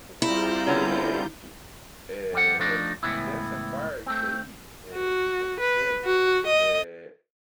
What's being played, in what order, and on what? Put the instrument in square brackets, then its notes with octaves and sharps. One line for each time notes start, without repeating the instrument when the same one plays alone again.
[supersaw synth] G3 F4 G6 [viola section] C4 G#4 A#5 [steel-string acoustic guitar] E4
[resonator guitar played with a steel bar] D3 B3 C#4
[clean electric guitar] F2 G3 F#5
F3 A3 D4 D#4
C#2 A2 C3 E3 B3 E4
A3 C4
[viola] F#4
B4
F#4
D#5